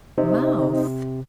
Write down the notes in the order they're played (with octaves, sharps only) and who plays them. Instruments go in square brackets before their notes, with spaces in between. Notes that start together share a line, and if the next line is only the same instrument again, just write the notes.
[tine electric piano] C3 [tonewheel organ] C4 D#4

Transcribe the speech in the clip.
mouth